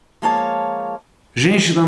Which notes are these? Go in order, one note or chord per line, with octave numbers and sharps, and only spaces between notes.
F3 G#3 A#3 C#5 F5 A5